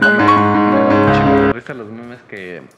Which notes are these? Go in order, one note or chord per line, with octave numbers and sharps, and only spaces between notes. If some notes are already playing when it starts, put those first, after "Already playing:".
G#3 F#6
G#2
C#6
G#2
G#2
C#4
G#2
C#2
C#3